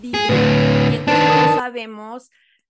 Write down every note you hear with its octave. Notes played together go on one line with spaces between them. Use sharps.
G#4
A2 D3 B4
D#3 D4 B4 C5 D5 A5
A#4 D#6